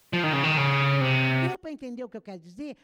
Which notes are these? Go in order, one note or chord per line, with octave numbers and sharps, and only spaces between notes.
F3
D#3
C#3
D#3
C#3
C3